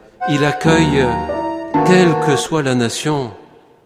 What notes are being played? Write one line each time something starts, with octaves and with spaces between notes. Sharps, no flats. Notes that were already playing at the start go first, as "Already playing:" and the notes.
C5 F#5
D#2 F#3 A#5
E4 D5
D#3 A#3 B3 F#4 A5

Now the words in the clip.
il accueille quelle que soit la nation.